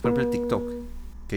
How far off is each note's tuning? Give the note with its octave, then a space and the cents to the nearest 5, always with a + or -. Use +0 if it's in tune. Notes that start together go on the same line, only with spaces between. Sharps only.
B3 -45